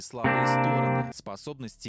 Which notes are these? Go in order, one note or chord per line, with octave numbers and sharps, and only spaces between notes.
C3 A#3 C4 D4